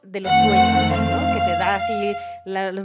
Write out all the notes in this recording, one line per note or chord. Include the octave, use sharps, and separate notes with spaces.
F2 D#3 A3 C4 F#5
F5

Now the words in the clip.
de los sueños, ¿no? Que te da así los